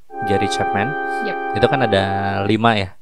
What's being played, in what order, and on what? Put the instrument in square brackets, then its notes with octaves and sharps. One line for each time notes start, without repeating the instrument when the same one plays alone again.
[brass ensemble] C#4 F4 G4 G#4 G5